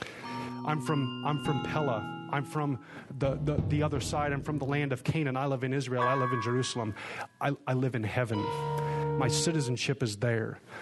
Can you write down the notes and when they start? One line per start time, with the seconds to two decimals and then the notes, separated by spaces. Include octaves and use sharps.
0.24 B2 A#5 D6
0.86 C6 F6
1.45 C#3 E3 A3 G#5 E6
3.24 G1 C2
3.58 F#2 D#3 E3 G3
3.94 D1 E2 D3 D#3
4.47 B2
5.99 B5 C#6 D6 G6 G#6
8.34 D2 A#4 B5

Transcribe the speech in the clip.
I'm from, I'm from Pella. I'm from the, the, the other side. I'm from the land of Canaan. I live in Israel. I live in Jerusalem. I, I live in heaven. My citizenship is there.